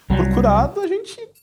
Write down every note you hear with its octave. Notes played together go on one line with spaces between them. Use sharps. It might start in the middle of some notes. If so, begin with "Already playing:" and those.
C2 F#3 G3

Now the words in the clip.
procurado, a gente.